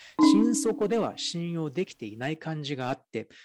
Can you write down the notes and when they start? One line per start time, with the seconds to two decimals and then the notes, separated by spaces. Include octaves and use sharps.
0.19 C#4 D#4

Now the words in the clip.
心底では信用できていない感じがあって、